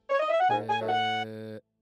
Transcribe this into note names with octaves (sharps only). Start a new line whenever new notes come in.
C#5
D#5
E5
F#5
G#2 G#5
G#5
D#3 F#3 A3
F#5